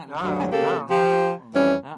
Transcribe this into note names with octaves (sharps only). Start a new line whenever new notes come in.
D2 G2 F#3
C#3 A#3 G4 A4
F3 G4
F2 E3 G3 C#4